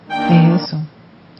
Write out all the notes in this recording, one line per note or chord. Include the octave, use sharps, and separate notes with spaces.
D#3 A#3 D4 G5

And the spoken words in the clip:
es eso.